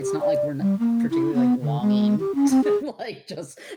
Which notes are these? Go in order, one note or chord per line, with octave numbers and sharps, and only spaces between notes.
G4
D5
G3
A#3
E4
B3
D3
G#3
G4
C#4
C4
G#4